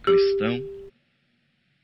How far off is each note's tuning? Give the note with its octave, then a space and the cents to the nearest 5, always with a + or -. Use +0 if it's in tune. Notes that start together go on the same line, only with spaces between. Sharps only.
G4 +10